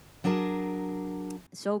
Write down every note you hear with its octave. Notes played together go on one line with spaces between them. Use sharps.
F#3 D4 G#4 A#4 A5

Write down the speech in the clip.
Zo